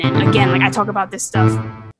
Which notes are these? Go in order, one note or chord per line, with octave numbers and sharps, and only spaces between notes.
C3
A2 D3
A2 D3
C3
A2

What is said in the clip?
And again, like I talk about this stuff